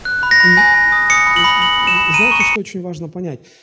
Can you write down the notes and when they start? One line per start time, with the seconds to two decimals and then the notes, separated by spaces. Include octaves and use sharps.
0.05 F#6
0.23 B5
0.31 A#6
0.40 B5
0.57 G#5
0.74 G#5
0.92 D#6
1.10 D#6 C#7
1.27 B5
1.36 F#7
1.44 B5
1.62 B5 F#7
1.80 B5
1.87 E7
1.97 B5
2.14 A#5 D#7
2.31 C#6
2.40 C#7